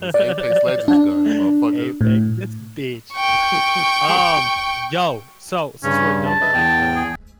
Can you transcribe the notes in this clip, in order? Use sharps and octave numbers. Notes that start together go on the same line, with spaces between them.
D5
D4
A2
G5 C#6
G2 C#3 C#4
A5
B4 D#5 E5
E2 G5
G#4